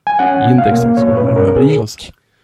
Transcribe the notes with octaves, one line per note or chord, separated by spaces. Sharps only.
G#5
C#4 F#5
B2
F5
A#3
B2 C#5
B4
C#4
A#4
B2 A#4
G#4